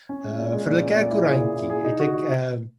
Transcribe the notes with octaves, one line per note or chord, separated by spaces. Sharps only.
C#4
G#3
A#2
G#3
A#2
C#4
A#2
E4
G#4
A#2
E4
G#4
D#4
F#4
F#4